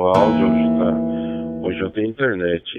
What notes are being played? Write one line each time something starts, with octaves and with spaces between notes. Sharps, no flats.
D#2 E3 A#3